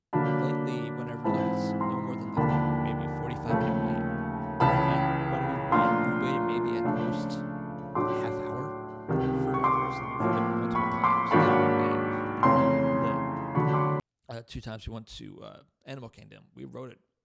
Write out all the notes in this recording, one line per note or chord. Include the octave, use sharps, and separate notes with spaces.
D3 F#3 A#3 D4 A5 B5
G#2 E3 G#3 C4 E4 A5 B5
A#5 C6
D#2 D3 F3 A#3 D4 A5 B5
D#2 C#3 F3 A3
C#2 C#3 E3 A5 B5
A#2 F3 A3 D4 F4 A#5 C6
C#3 F3 A3 D4
A2 F#3 A3 D4 C6 D6
C#2 C3 D#3 G3
C#6
C6 D6
A2 F3 A#3
B5 C#6
C6 D6
G#2 D#3 F#3 A#3 D4 B5 C#6
F2 C#3 E3 A3 C#4 A#5 C6
D3 F#3 A3 D4 B5 C#6
C6 D6